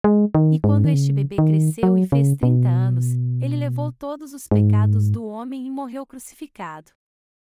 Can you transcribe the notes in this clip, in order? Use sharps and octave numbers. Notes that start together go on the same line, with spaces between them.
G#3
D#3
G#2
D#3
C#3
D#3
F#3
C#3
B2
G#2